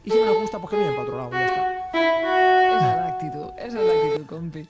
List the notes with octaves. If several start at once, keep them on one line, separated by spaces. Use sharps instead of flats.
A4
G#4
F#4
E4
F#4
A4